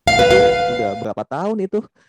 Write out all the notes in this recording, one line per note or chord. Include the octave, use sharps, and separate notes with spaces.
F5
B4
F5